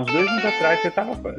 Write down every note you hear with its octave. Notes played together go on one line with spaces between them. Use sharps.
A4
D5
F5
F#4
A4